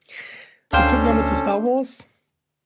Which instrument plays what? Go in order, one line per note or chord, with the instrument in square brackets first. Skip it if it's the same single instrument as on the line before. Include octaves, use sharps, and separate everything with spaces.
[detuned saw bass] D2 [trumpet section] C#4 A4 [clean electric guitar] D4 C5 [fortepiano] F5 G5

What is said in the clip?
Bezugnahme zu Star Wars?